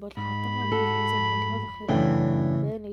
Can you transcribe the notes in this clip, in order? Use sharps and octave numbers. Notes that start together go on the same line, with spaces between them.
G#2 B5
F#4 A4
F#2 A2 C#3 E3 D4 G5